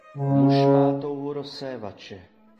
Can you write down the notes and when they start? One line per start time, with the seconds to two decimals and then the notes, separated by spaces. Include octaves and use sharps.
0.17 C#3